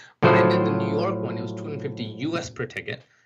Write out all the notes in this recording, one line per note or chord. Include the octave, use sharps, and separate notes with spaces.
A2 F3 F#3 A3 C5